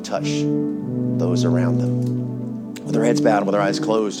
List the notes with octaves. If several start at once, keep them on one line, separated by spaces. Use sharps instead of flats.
D3
B2
D3
D#3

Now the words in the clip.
touch those around them. With their heads bowed and with their eyes closed,